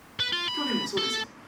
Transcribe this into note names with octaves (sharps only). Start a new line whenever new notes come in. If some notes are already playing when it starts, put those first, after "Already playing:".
B4
F4
B5
A4